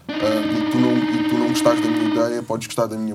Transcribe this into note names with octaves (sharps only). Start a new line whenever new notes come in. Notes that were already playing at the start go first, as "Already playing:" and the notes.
D4 D#4